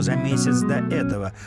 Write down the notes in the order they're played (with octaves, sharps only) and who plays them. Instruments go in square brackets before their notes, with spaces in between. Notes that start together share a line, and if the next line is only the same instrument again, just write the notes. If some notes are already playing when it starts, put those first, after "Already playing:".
Already playing: [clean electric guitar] C#3 F#3
E4
B2 F#3 C#4
B3
G#3
A3
C#4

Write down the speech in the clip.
за месяц до этого.